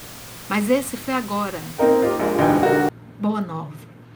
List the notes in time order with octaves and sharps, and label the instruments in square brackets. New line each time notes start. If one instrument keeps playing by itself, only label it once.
[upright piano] A#3 C4 D#4 A#4 G5
F4 G4
A#1 G#3
E1 D2 D#4 B4 G5 G#5
D4 F#4 A4 A#4